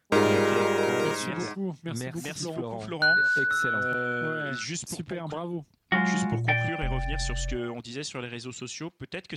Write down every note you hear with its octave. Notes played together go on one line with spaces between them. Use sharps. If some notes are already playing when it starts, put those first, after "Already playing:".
G#2 G3 D#4 F4 G#4 A#4
F#6
E6
F#3 G#3 F4 F#4
A#2
D5 G5
F1